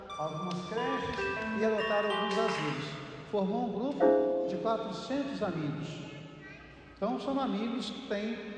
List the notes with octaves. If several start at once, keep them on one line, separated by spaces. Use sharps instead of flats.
D6
B5
G4 G6 E7
A3
C#6 A6 A#6 F7
G4 G#5 C6 G7
D4 E4 G#4 C5 E5 F5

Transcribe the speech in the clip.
algumas creches e adotar alguns asilos. Formou um grupo de 400 amigos. Então são amigos que têm